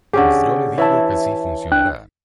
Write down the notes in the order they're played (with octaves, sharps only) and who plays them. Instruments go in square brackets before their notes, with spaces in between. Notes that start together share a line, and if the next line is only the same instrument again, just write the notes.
[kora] D3 C#4 G4 [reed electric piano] G#4
[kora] E3 E4 [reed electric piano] C#5 E5 A5
[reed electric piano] D4 G5 F#6